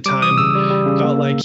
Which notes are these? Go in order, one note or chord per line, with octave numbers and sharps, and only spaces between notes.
G3 D6
E3 D#6
C#3 E6
G3
G3
C#3
A#3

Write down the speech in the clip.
time felt like